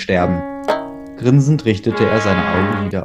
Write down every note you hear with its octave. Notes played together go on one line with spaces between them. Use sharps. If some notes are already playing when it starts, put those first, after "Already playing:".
C#4
D#3 D#4 E4
G#3 C#4
G2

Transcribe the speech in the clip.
sterben. Grinsend richtete er seine Augen wieder